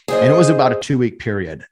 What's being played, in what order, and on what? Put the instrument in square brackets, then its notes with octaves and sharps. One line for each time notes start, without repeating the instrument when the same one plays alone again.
[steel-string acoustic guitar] G#4 C5 D#5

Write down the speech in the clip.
And it was about a two week period.